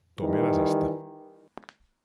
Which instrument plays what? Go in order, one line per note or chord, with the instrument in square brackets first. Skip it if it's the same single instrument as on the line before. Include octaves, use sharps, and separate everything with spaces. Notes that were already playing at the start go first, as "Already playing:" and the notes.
[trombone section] D#3 E3 G3